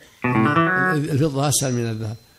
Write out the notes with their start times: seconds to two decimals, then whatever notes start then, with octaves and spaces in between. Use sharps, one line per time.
0.24 B2
0.35 A2
0.45 D3
0.56 E3
0.67 F#3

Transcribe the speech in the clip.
نعم. الفضة أسهل من الذهب.